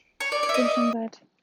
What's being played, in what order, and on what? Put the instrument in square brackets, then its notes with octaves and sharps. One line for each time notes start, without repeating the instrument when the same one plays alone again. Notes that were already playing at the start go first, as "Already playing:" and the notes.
[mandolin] C#5
D5
D5
E5
D#5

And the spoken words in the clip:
Ich bin schon seit,